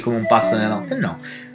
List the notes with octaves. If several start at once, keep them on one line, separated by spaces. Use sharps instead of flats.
E5